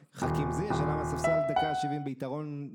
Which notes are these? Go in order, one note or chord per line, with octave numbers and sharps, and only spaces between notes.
D#1
D#1
E5
F#5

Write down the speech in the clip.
חכים זיש עלה מהספסל דקה 70 ביתרון